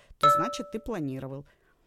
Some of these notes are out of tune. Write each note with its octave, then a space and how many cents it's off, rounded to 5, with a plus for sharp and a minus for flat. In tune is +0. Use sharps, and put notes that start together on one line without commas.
D5 -15 E6 -5